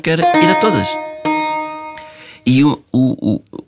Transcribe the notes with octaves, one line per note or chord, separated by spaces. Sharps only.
F4
D#4
D#4